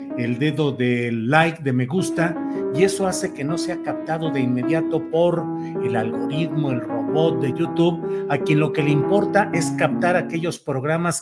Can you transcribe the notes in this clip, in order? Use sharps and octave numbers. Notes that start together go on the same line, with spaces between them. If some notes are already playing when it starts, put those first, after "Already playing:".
Already playing: C#4
D#4
E4
D#4
C#4
G3
D#4
D#4
E4
D#4
C#4
E4
E3
G3
A#3
C#4
D#4
E4
D#4
C#4
G3
E3
E3
G3
G3
E3
G3
E3
C#3
A#2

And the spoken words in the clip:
el dedo del like, de me gusta, y eso hace que no sea captado de inmediato por el algoritmo, el robot de YouTube, a quien lo que le importa es captar aquellos programas